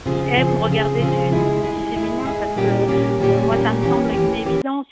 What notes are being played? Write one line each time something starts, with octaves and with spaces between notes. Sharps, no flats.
C#3 F3 C4 F4 G#4
C#3 F3 C4 F4 G#4
C#3 F3 C4 F4 G#4
C#3 F3 C4 F4 G#4
G#3 E4 G#4
G#3 E4 G#4
G#3 E4 G#4
G#3 E4 G#4
A#2 G3 A#3 C#4 G4
A#2 G3 A#3 C#4 G4
A#2 G3 A#3 C#4 G4
A#2 G3 A#3 C#4 G4
E3 A#3 C#4 G4
E3 A#3 C#4 G4
E3 A#3 C#4 G4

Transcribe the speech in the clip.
qui, aime regarder du, du, rugby féminin parce que euh, moi ça me semble une évidence